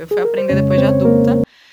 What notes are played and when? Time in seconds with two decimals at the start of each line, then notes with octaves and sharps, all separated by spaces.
0.11 G#4
0.25 A#4
0.38 C5
0.49 F2 C#3 G#3 C#4 C#5
0.71 C#5
0.78 C4 C5
1.05 A#3 A#4